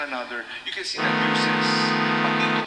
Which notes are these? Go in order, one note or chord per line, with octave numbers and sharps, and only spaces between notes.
D#3 F3 A3 B3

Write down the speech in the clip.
another. You can see the abuses. Pag dito,